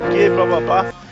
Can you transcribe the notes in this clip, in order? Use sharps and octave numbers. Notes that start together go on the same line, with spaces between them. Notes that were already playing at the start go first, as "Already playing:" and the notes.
A#2 F3 A#3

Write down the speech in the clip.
o que, blá blá blá